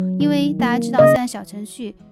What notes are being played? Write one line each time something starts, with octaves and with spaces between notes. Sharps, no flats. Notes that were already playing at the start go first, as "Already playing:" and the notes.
Already playing: F#3
D#3
A#3
C#3 D#5